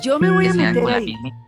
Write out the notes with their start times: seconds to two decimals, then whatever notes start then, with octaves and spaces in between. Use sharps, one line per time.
0.21 F3 G#6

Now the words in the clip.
yo me voy a meter ahí.